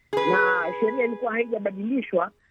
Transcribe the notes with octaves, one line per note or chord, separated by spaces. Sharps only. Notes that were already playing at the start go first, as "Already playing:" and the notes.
G#4 B4